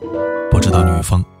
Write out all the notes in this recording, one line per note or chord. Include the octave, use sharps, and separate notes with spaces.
E4 A#4
B4 D5
A3 C4
D#2 F#3 C#4 F#4 F5 E6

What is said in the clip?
不知道女方